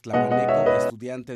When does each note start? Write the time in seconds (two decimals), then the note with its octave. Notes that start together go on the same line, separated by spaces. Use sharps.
0.13 B2 G#3 B3 D#5 F#5
0.31 D#5 F#5
0.48 C#5 E5
0.66 B4 D#5